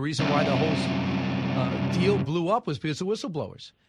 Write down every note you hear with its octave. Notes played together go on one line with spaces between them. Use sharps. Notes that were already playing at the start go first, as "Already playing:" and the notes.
C2 F#2